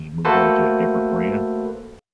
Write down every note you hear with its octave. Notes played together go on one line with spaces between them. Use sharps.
A3 A#3 F#4 A4 B4 C5